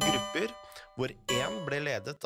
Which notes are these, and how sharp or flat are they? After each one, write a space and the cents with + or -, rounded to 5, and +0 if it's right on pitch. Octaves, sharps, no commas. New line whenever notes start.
D5 +30 G5 -25 B5 +25
C#5 +0 B5 +0